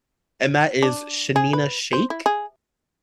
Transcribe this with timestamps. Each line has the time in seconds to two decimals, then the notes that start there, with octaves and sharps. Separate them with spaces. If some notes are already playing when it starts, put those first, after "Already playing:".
0.83 D4
1.36 G#4
1.53 B4
1.93 C5
2.10 E4
2.26 G#4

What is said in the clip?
And that is Shanina Shaik.